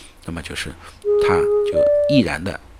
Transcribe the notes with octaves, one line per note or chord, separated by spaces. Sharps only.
G#4
D5